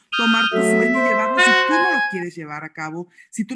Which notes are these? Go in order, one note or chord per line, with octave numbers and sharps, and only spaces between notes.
D#6 F6 G6
F#3 A3 E5
C5
F#4
G#5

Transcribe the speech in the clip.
tomar tu sueño y llevarlo si tú no lo quieres llevar a cabo, si tú